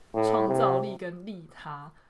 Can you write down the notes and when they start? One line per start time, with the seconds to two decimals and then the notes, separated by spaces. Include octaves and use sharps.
0.14 A2
0.48 C3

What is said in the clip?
创造力跟利他，